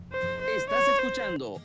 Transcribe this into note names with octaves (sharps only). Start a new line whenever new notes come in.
C5
C5
C#5
C5